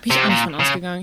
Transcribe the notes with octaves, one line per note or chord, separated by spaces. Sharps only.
C3
A#2
C#3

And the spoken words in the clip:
Bin ich auch nicht von ausgegangen.